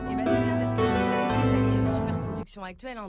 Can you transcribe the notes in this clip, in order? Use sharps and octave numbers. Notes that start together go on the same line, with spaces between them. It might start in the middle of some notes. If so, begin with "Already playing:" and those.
Already playing: G1 F#2 F#3 A3 C4 F#4
A2 F#3 B3 E4 G4
E2 B2 G3 B3 F#4 A4
G4 B4
B4 D5
B1 A2 G3 C4 A4 C5
G1 F#2 E3 A3